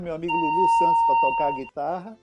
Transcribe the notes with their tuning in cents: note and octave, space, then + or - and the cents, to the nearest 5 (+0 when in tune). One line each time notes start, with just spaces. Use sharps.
A#5 -20